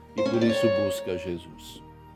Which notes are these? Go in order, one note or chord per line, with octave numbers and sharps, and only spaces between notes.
C5
C#4
G4
D5
C#5